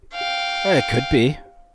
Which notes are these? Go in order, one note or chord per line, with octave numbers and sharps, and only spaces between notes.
F5 G5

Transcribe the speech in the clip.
it could be.